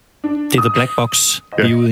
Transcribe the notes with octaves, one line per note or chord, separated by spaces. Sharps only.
D4
D#6
D#5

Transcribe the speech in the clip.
Det er the black box, Ja, vi er ude i.